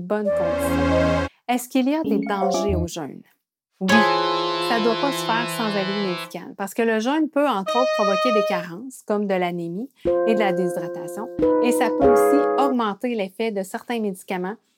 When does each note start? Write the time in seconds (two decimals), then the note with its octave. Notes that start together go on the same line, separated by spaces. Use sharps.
0.25 E2 C#4 C5 D5
0.90 D#5
2.04 G#3 A3 C#4
2.23 F5 C#7
2.41 G4 C5 C#5 F5 F#5
2.54 C#4 D4 F4 E5 G#5 D6
2.69 E2 E3 D#4
3.89 E3 E4 F4 G#4 C5 C#5 A5 C6
7.68 D#5
10.05 F4 C5
11.39 D#4 B4
12.02 G#4 C#5 F5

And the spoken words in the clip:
bonnes conditions. Est-ce qu'il y a des dangers au jeûne? Oui, ça doit pas se faire sans avis médical parce que le jeûne peut, entre autres, provoquer des carences comme de l'anémie et de la déshydratation et ça peut aussi augmenter l'effet de certains médicaments,